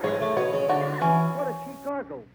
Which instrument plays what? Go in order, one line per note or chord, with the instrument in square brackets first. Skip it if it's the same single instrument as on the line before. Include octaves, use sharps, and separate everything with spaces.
[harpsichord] G#2 G#3 [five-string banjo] C#5
[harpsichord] A2 A3
[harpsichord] B2 B3 [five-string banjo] C#5
[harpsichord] C#3 C#4
[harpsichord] D3 D4 [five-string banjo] F#4
[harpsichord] E3 E4 [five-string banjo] C#4